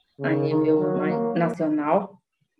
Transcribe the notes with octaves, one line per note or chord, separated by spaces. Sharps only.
C#3
D#3
F#3
A#3